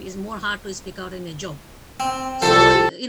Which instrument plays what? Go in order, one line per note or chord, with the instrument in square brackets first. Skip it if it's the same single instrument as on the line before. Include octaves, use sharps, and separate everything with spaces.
[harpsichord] C4
[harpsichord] C2 F2 C5 [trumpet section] A4